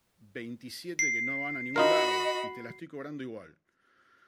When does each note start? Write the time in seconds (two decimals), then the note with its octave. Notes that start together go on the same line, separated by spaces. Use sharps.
0.99 C7
1.76 D#4 F4 F#4 A#4 D#5 B5